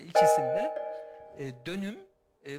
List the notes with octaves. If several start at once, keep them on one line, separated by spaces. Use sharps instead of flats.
A#4 C5 D5 D#5 G5 G#5
D5